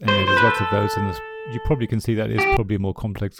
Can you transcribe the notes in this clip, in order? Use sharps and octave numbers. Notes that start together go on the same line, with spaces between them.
C5
C5
B4
A4
G4